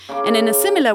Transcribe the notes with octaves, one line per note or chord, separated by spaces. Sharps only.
C#3 A#4 D6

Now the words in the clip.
And in a similar